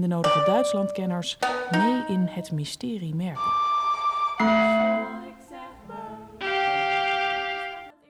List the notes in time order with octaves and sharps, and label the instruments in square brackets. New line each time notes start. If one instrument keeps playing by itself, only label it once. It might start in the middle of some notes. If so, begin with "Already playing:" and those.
[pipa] D5
B3
D#4
[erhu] D6
[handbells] A3 C7 [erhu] F#5
[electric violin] G4 F5